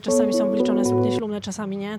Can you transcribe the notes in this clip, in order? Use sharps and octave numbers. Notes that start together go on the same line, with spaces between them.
B3 A4 C#5
E4
B3 F#4 B4
A2 F#4 B4